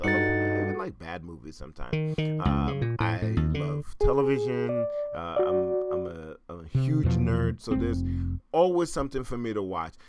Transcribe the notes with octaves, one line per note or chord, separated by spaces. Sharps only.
G2 D#4 F#4 A4 F#5 A6 C#7
D#3
D#3
C#2
C#3
A#2
A2
A2
D#2
D3
G#4
D5
F#4 D5
C3
E2 B2 F3
F1 C4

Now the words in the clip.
I love I even like bad movies sometimes. Um, I love television. Uh, I'm I'm a, a, huge nerd, so there's always something for me to watch.